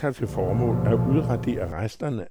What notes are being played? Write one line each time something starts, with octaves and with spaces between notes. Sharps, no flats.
A#1 D#2 G#2 B2 D3 F3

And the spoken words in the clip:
har til formål at udradere resterne